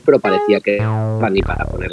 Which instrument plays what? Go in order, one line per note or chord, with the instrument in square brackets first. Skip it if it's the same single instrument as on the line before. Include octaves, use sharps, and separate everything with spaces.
[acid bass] G#4
A2
D1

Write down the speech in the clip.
pero parecía que ni para poner